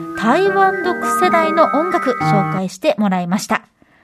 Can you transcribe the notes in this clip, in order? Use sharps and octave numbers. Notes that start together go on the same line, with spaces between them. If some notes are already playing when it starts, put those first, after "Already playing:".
Already playing: E3 D#6
G6
G3 G6
G3
B6
A#3
A#3 D#6
G#3
C#7
G3
E6
B6
D#3 C#7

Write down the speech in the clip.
台湾独世代の音楽紹介してもらいました。